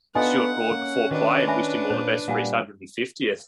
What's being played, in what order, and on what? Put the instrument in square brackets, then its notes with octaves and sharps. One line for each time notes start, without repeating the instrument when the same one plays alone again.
[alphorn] B3 [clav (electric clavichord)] D4 D#4 F4 [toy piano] A4 D#5 G#5 [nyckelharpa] F#5
[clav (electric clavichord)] A#3 [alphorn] C#4
[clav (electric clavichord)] D#3 F#4 [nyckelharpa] D4 B4
[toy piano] E5 G#5 B5
[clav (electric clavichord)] A#2 [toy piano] C5 C#5
[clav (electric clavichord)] A#2 G3 [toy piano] F5 F#5 G#5